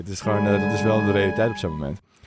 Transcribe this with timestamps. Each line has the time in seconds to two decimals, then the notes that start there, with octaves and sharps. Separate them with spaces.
0.25 D3 G3 G#3 G#5 B5